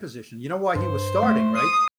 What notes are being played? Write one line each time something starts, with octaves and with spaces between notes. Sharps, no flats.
G2 C5
A3
D#6 C7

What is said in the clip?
position. You know why he was starting, right?